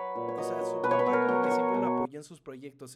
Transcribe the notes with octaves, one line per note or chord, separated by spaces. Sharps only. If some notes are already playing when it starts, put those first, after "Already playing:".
Already playing: F#3 B4 C#5
A#2
C#5
F#3 D#5
F#3
B2 B4
C#5
B4
B2
A#4
F#3
C#5
F#3
B2